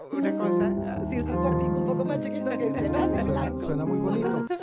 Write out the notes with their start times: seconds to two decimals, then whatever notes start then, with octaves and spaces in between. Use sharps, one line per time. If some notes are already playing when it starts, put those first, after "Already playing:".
0.13 C#4
0.22 G3 D#4
0.41 F3 G3 F4
0.60 C2
0.78 C2
0.95 D#2
1.14 D#2
1.31 F3 G3 F4
1.51 D#3
1.68 G#2
1.86 G#2
2.05 G#2 D#4
2.23 G#2
2.40 C4
2.60 C#3
2.77 D#2 D#4
2.88 F4
2.96 C4 D#4
3.09 G#4
3.13 D#2 G3 G4
3.32 G3
3.50 C4
3.68 C#3
3.86 C#3 G#3 G#4
4.05 F3
4.22 A#3 A#4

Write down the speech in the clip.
una cosa. Sí, es un cuartico un poco más chiquito que este, ¿no? Así suena, suena, muy bonito.